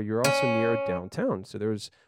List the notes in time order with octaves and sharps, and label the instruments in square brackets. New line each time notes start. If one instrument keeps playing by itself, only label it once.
[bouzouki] C#4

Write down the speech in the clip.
You're also near downtown, so there's